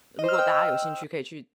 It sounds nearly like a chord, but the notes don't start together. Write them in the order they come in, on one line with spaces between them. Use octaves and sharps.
D#5 C5 F6 E6 G5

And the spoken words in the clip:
如果大家有兴趣，可以去。